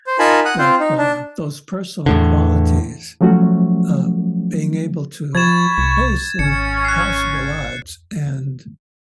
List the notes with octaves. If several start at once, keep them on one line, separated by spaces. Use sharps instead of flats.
C5
D#4 F4 A#4 G#5 A5 B5
F#5 D#6 F#6
C4 F4 C5
D#4
D4
E2 A2 D3
F3 F#3 A3 C#4 F#4
F3 B5 C#6 G#6 A6 E7
C2
G#1 C#4 C#7
F#6 C7